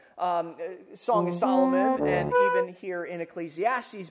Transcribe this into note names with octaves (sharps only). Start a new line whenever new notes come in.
F3
C4
D2
B4